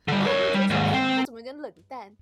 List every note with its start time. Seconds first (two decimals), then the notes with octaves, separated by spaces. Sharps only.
0.08 D3 G3
0.26 A#4 C#5
0.54 G3
0.70 D#2 G#2
0.93 C4